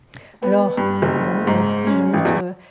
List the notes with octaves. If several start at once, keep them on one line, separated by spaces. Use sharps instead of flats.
B3
G2
F#1
G#2
C#4
A1
E2